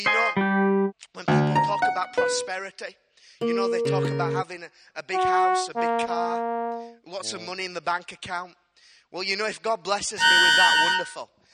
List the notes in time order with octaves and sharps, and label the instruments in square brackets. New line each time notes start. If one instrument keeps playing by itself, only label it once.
[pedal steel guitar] C5 D#5 G#5
G3 G4
[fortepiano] D2
A#5
F#5
B4
[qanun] A#3
C#3
A#4
[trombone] F#4
A#3
A#3
A2
[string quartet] A#5 F#6 G6 A6